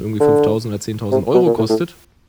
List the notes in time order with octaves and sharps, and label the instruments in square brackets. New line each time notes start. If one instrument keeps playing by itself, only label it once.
[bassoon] D3
C3
B2
A#2
A2
A2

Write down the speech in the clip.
irgendwie 5000 oder 10.000 Euro kostet,